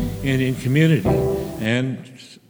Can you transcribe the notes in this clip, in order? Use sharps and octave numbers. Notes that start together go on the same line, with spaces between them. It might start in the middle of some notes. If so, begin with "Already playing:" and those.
Already playing: G1 G2 E3 G3 B3
D2 C3 E3 G3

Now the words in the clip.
Indian community, and